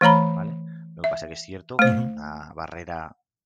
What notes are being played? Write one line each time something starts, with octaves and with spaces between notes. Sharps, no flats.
E3 A3 C#5 A#5 B5
E5
A3 C5